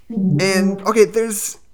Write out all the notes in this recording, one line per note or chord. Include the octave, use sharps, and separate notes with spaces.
A#3
G3
F#3
D3
G3